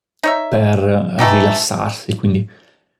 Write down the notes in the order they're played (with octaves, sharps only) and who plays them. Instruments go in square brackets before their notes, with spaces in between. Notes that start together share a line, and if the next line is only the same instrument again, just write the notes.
[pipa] D#4 C#5 E5
E3 A3 D#4 G4